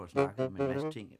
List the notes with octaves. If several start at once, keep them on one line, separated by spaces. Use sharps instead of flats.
C#3
C3
C#3
C3
C#3
D#3